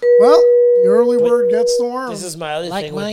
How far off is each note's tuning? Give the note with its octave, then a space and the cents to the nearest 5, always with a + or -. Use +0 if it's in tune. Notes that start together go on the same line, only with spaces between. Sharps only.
B4 -35